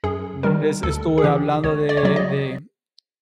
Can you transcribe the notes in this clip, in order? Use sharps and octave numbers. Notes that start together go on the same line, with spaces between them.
F#2 G#4
D#3 G3 A#4
D2 A4
G#4
C#3 E3 G4
C#2 C#5
D5
C#5
C#3 F#3 D5
D#5